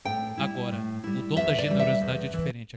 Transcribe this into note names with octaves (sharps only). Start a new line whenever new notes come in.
A2 G5
G3 E4
A2
G3 E4
E2 E5
D5
E3 G3
E5
E2
E3